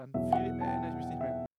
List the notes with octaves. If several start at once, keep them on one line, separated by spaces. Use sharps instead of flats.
E2 B2 F#3 E5
F#5
A5
G5
E5